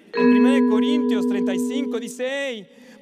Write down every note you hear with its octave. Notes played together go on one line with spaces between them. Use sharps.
B3 G#4 A#4